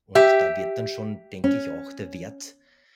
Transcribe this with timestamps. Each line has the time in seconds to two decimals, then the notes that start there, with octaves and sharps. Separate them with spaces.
0.15 G4 E5
1.44 C#4